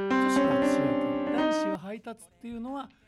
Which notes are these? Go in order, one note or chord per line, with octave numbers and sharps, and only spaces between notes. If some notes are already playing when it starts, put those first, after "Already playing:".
Already playing: G3
C4
C#4
C4
C#4
D4
D4
D#4